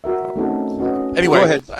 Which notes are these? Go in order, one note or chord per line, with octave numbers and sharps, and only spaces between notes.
F#4 A#4 E5
A3 C4 C#4 D#4 F#4 A4
C#4 F#4 B4 D#5
F#4 G#4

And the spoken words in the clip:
Anyway, Go ahead.